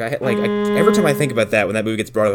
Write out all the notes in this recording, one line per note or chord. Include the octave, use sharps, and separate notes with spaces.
G#3